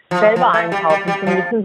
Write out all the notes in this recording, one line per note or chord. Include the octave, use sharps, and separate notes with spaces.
F3
F3
A3
G3
G3
G3
F3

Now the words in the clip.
selber einkaufen zu müssen.